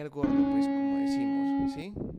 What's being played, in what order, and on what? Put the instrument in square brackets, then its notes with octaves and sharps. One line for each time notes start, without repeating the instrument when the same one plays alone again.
[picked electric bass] C#4 D4